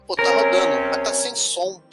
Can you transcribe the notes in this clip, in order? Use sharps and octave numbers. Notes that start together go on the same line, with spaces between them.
C3 C#4 A#4 C#5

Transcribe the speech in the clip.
Pô, tá rodando, mas tá sem som.